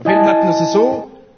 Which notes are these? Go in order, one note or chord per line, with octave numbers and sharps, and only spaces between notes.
E4 D#5 G#5 A5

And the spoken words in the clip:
Auf jeden Fall hat man das so,